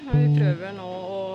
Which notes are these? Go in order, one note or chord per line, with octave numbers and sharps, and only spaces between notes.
D3